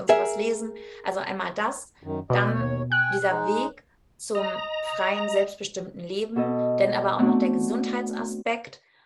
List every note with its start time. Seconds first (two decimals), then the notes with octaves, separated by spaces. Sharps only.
0.09 G#4 A#4 E5
2.03 F#2 D#3
2.30 B2 D5 D#5
2.53 D#2 C#5
2.92 G5 G#5 F#6
3.28 G#3 D#4
4.35 D#5 A#5
6.36 B2 A4 D#5
7.19 A3 B3 C4 D4 F#4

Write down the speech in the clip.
und sowas lesen. Also einmal das, dann dieser Weg zum freien, selbstbestimmten Leben, denn aber auch noch der Gesundheitsaspekt